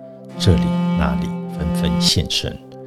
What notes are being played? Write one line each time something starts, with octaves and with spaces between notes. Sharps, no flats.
F3
F3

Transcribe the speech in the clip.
这里那里纷纷现身，